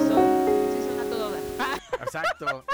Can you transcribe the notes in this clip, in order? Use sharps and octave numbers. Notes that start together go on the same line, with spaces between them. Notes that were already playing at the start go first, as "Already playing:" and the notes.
Already playing: C#4 D#4
F#4
G#4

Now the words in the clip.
sí son, sí son a todo dar. Exacto.